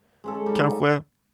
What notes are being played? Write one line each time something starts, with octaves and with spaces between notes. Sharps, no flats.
G#3 C#4 A4
G3 D#4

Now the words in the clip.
Kanske